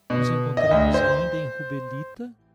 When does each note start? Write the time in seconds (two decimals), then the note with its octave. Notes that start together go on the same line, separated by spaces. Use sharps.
0.10 B2
0.57 D#5
0.71 D2
0.94 C5